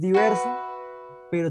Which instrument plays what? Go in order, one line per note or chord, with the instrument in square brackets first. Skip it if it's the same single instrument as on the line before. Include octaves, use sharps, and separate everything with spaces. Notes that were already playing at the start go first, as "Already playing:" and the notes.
[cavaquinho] F#4 B4 E5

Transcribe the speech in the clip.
diverso, pero